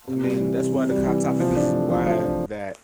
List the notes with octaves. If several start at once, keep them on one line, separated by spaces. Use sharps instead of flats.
C3
G3
E3
C3
C3
G3
E3
C3
F3
D4
A3
F3
F3
D4